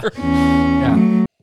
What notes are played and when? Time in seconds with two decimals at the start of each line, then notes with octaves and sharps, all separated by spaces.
0.19 E2 C#4
0.91 F#3 A3